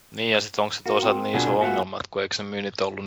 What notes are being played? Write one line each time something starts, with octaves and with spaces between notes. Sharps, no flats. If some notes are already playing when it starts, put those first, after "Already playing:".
A#3 F#4
C4
B2 F#3 B3 D4 F4 G#4
A3 F#4 F5 F#5